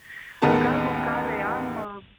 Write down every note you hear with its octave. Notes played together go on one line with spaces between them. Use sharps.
A1 D#2 G#3 B3 A#4 A5